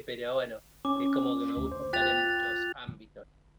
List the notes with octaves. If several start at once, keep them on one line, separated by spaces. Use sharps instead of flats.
C#4 D6
D2
C5
F4 G5 F#6 A6 B6 F7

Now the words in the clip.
Pero bueno, es como que me gusta estar en muchos ámbitos.